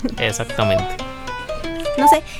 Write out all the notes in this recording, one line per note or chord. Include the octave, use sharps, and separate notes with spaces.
B3
A#3
C#4
E5
F#4
C4
B4
D#5
E4
D5
A4